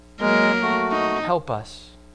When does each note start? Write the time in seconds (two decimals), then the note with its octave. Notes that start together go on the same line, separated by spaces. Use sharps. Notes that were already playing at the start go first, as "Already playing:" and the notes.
0.21 F#3 G#3 A#3 A#4
0.62 A3 F#4
0.92 D#4